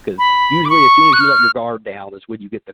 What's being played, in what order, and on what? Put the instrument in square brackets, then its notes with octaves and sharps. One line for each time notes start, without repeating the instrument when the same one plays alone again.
[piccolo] B5
D6
C#6
F#6
F6